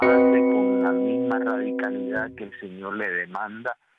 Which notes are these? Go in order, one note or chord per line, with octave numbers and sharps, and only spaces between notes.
C4 F#4 B4 D#5 C#7